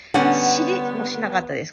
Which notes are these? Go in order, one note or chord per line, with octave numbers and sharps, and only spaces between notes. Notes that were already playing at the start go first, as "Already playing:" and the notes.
D3 G3 B3 C#4 F#5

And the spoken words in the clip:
知りもしなかったです。